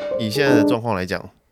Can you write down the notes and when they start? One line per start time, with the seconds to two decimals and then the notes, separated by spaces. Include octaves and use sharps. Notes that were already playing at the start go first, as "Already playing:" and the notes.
Already playing: D5
0.11 C5
0.35 G#4
0.47 D4
0.51 D#4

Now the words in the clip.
以现在的状况来讲，